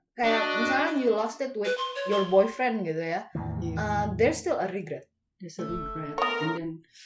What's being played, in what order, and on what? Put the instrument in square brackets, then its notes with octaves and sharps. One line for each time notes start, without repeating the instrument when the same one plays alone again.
[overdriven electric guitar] D4 [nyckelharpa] F#4 D#5
[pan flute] B4
C6
C#5
C6
[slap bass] E2 A2 D#3 E3
[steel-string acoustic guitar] A3
[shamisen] B3 C#5 [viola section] A#4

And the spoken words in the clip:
kayak misalnya you lost it with your boyfriend gitu ya Iya, uh, there's still a regret. There's a regret. And then